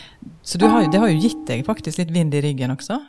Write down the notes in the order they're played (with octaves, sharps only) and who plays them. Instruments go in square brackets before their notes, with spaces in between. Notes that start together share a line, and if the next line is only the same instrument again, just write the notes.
[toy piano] C#4 D#4 A4 G5 G#5 C#6